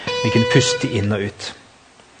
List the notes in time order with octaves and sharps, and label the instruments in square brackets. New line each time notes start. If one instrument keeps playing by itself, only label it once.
[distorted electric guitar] B4